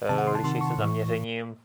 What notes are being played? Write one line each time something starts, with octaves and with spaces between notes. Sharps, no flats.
C3 D#3 A5
F#5
C6
A5
C3 D#3 C6
C#6
A2 E3